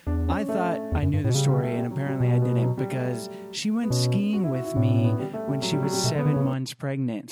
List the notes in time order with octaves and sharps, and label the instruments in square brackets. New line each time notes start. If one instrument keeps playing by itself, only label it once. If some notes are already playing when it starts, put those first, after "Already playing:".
[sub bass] E2 [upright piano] D4
[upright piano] C#4
A3
[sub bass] E2
F#2
G2
A2
B2
[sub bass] C#3 [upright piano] G3
[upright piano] G3
A3
G3
F#3
G3
[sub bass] B2 [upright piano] B3
[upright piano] B3
F#3
G3
A3
B3
[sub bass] B2 [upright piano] C#4
[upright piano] F#4
E4
F#4
E4
[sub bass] A2 [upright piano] D4
[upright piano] C#4
B3
G3
A3
G3
F#3
G3
F#3
G3
[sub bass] B2 [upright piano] A3
[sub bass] D3
[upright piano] B3
[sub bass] D3
[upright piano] C#4
[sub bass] C#3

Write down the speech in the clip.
I thought I knew the story and apparently I didn't because she went skiing with me when she was seven months pregnant.